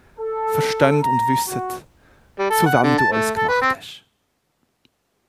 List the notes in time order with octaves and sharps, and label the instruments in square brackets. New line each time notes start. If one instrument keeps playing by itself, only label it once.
[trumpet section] A4
A#5
F#4
[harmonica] G3
A4
F#5
D3
A5
A3
A4
B4
C4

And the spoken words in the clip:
verstehen und wissen, zu wem du uns gemacht hast.